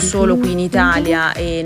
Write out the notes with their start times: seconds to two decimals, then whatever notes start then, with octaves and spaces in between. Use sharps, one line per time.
0.02 F#3
0.20 A3
0.29 B3
0.73 B3
0.82 C4
0.95 D4
1.08 E4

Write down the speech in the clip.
solo qui in Italia e